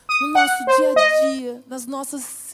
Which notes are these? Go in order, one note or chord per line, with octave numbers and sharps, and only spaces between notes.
D#6
F#5
C5
D#5